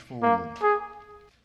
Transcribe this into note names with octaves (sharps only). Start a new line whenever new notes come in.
A#3
G#4